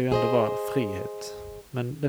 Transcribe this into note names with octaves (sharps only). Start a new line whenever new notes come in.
G#4 C5 D#5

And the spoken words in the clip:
ju ändå vara frihet. Men det